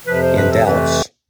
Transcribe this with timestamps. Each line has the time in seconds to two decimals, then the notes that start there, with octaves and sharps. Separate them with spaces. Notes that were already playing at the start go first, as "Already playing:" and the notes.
0.06 F2 C3 F3 B4
0.21 C5
0.36 B4
0.51 A4
0.66 F2 C3 E3 A3 B4
0.81 B4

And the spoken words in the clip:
in Dallas.